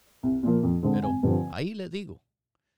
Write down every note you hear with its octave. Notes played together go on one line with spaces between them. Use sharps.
C2
A#2 F3 A#3
F2
D3 G#3 C4
G#1 G#5
G2 D3 F3 C4